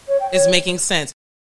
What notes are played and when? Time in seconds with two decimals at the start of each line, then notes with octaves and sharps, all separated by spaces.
0.08 C#5
0.20 G5
0.32 C#5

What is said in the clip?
It's making sense.